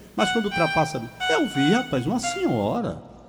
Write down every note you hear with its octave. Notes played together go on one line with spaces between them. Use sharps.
F#5
G5
F#5
F#5
F5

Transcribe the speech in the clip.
Mas quando ultrapassa. Eu vi, rapaz, uma senhora.